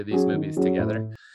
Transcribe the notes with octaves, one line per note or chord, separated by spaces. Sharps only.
F#3 C#4 G#4
D#3
F#3 C#4 G#4
A2